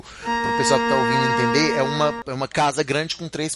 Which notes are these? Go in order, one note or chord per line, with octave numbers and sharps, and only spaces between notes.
A#3 A#5